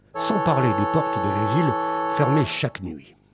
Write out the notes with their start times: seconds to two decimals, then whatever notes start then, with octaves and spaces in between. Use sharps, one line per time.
0.15 E3 A4 C#5